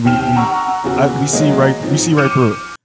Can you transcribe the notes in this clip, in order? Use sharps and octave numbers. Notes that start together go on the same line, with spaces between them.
D#2 C3 G5 F6 E7
F#5 A#5 C#6 E6
E2 C#3 F#4
D#3 F#3 G#3 A#3 D#4
G#2 F3 C4
D6 F6 G6 C#7 D#7 E7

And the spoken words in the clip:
We we I, we see right we see right through it,